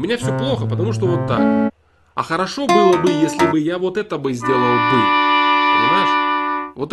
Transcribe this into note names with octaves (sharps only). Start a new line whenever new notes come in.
C3
A2
C3
A3 C#4
F4
E2
D4
F#2
D4 F#4 B5 D6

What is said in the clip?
меня все плохо, потому что вот так. А хорошо было бы, если бы я вот это бы сделал бы. Понимаешь? Вот